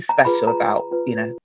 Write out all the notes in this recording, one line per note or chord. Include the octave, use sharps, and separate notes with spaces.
A#5
F4 G#4 B4 B5
A#5
A#5
F4 B4